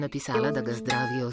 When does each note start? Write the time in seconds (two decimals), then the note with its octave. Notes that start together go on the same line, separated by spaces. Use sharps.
0.34 A3 A4
0.90 G#5